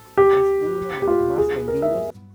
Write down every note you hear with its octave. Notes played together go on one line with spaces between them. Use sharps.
G4
G4
F4
G#4
A#4
E5